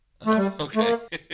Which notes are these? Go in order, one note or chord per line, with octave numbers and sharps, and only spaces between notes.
A3
G3
A3
A#3